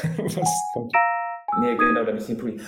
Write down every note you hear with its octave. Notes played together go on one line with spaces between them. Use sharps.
F#5 G#5
F5 A#5 E6 A#6 D7 E7
G#5 E6
D#4 D#6 G#6 D#7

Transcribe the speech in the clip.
was kommt. Nee, genau, da bin ich den Punkt.